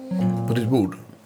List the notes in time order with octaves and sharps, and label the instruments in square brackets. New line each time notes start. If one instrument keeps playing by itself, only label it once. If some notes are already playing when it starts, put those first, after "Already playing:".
Already playing: [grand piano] C4
[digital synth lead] F#3
[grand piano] A#2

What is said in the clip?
på ditt bord?